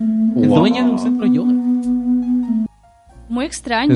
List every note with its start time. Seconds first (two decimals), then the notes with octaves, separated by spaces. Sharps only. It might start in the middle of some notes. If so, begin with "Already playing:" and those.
Already playing: A3
0.28 B3
2.48 A3